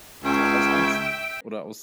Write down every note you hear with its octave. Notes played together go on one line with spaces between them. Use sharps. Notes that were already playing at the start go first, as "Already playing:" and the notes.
C#2 C#4 E5 G5